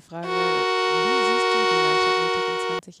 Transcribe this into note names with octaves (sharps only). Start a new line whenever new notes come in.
F#4 A#4